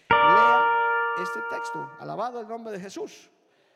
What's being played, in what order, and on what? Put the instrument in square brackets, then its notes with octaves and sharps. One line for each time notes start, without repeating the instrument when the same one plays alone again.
[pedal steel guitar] A#4 D5